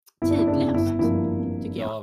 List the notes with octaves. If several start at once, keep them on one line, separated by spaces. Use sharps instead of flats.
G1 E4
D4
E4
F2 C#3 D4
G1 E4
G2 F3 A#3 E4